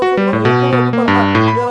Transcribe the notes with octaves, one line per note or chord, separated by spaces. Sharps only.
F#4
G3
A2
B2
B2
A#3
G2
A2
B5